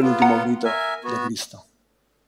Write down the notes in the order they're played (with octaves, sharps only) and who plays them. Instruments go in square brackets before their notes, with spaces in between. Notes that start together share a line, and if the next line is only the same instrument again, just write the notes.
[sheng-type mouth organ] B3 F4
[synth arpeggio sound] F#5 A#5
[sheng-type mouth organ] A#4 E5 G#5
B3 F#4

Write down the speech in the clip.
el último grito de Cristo.